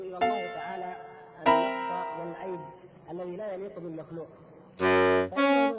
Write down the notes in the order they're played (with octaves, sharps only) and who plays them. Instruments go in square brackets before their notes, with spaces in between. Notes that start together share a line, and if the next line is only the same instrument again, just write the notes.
[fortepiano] A4 F5
C4 A#4 E5 A#5 B5
[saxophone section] F#2
C#4